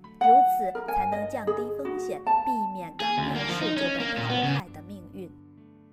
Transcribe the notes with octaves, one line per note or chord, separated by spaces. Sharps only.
F#5
A#4
G#5
D#5
G#4
F#4
A5
G#4
D2
A#3
F3
D#4
C#4
A#3
A#2
B3
C#3